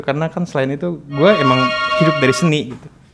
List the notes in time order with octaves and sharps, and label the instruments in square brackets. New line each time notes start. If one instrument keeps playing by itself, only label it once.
[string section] D#5 C#6 F6